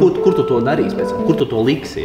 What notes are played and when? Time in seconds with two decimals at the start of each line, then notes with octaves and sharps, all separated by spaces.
0.17 A4
0.57 A#3
0.79 G3
0.98 B4
1.19 A3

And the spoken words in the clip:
kur, kur tu to darīsi pēc tam? Kur tu to liksi?